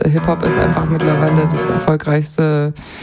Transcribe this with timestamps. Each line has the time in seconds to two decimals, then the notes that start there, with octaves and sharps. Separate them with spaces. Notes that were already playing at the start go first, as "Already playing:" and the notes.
0.17 E2
0.45 B2 F#3 A#3
0.72 E2
1.00 B2 F#3 A#3
1.27 E2
1.54 B2 F#3 A#3